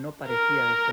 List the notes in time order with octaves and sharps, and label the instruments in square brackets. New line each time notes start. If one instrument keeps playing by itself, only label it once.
[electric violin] A#4